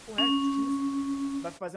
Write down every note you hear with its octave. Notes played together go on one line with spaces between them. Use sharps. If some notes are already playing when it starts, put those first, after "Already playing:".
C#4